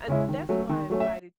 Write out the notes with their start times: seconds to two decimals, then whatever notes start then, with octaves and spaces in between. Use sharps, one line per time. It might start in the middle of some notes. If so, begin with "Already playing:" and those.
0.08 C#3 G#3 C#4 E4
0.29 D#3
0.49 F#3 A3 C#4
0.69 D#3
0.90 F#3 A3 C#4
1.00 E5